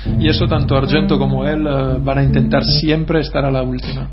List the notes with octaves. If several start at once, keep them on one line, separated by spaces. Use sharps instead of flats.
F1 B1 A2
G3
C#2
C#2 A3
D#1 D3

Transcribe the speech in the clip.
Y eso tanto Argento como él eh, van a intentar siempre estar a la última.